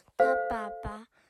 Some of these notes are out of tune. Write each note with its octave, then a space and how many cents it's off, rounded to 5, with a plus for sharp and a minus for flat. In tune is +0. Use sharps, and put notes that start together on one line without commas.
A4 +0 C5 +0 F5 -10